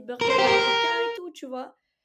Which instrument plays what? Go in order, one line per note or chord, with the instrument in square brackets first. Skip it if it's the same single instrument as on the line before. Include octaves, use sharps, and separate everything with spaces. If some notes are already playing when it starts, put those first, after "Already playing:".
[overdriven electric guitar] A#4
C5
G4
A#4